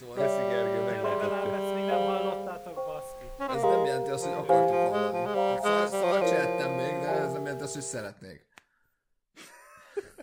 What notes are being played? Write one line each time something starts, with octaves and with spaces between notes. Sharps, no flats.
G3 G4 C#5 E5
G#4 E5 G5 C6
G#4 C5 F5
C5 G5 C#6
C#4
C4
A#3
G#3 G4 A#4 F5 A#5
F3
E3 G4 C5 F5 G#5
F3
G#3
F3
G#3
G3 C5 F5 A#5
G#3
G3
F3
G3
F3 E4 G4 A#4 C#5
G4 A#4 E5 G#5